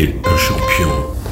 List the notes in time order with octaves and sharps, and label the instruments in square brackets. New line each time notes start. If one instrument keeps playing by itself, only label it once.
[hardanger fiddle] C5
C5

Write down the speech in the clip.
est un champion